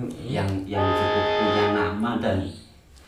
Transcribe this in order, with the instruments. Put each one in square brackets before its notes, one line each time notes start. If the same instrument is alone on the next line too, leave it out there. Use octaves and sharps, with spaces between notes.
[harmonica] G#4 D#5 A5